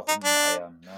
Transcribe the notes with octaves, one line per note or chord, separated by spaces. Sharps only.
D#4
D4